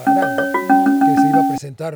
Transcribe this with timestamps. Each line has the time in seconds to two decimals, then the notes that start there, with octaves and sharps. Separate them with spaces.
0.07 C#4
0.22 C#5
0.38 C#5
0.54 F#4
0.70 C#4
0.86 C#4
1.01 C#4
1.17 C#4
1.33 C#4